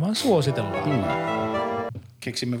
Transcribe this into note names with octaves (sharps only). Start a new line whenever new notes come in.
G2
E3 G3
G2 C#5
E5
E3 G3
F5
A2 E5
G3 A#3 D5